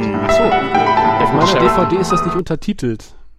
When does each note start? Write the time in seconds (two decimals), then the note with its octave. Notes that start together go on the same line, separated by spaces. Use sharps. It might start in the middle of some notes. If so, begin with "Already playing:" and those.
Already playing: G3
0.14 A2
0.29 E5
0.44 G3
0.52 F#5
0.74 A2 G5
0.86 B5
0.97 A5
1.04 A2
1.20 B5
1.35 G3
1.42 C6
1.65 A3 E6
1.95 E2
2.10 D#6